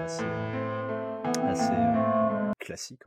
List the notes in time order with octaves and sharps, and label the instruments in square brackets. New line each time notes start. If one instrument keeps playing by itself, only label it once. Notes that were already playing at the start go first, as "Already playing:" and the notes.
Already playing: [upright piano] E3
A2
C4
A3
[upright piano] E3 [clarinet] B3
[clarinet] C4
[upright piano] A2 [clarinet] A#3
[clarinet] A#3
[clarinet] A3 [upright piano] C4
[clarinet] G#3 [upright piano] A3